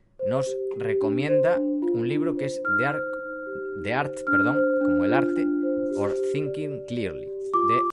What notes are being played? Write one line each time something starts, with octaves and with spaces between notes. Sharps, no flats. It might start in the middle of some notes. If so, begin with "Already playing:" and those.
C5
G4
G4
D4
C5
D4
F4
D4
C5
D#4 F6
C5
D#4
G4
D#4
C5
D4 F6
C5
D4
F4
D4
C5
G4
G4
D5
D5
G4
G4
F4 D6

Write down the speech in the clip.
nos recomienda un libro que es The Art, The Art perdón, como el arte, or Thinking Clearly de